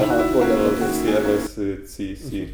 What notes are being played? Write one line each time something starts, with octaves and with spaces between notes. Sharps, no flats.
D#3 E4
F#4
E4
A#3 C#4 F#4
D#3 F#4
G#4
A#3 C#4